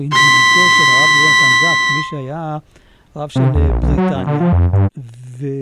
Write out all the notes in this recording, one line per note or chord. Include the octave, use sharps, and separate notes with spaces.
C6 B6
C3
D#2
A#1
B1
F#3
F#2
D3
F3
F2
G2